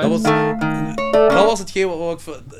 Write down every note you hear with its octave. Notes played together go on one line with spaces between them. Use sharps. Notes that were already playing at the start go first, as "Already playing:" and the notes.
A3
D#3 A3 F5
D#3
C#5
A3 A4 D5
A#3 C#4